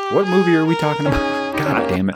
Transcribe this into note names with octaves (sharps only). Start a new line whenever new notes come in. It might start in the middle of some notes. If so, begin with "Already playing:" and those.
Already playing: G4
G#4
A#4
C#4
D#4 G#4
D#4 G4
C#4
A#3